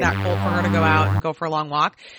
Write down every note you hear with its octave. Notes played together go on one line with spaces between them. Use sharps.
F2
G2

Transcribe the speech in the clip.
that cold for her to go out and go for a long walk.